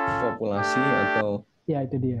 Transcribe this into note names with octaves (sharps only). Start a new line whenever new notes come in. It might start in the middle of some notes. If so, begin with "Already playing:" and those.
Already playing: C#4 F4 A4
A3 D4 G4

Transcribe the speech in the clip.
populasi atau ya itu dia.